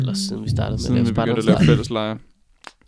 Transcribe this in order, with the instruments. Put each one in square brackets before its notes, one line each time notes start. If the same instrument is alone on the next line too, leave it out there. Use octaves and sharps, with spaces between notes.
[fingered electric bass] G3
F2 A2 C#3
F1 C2 F#2 B2
G2
D3 D4
G#1 D2 D3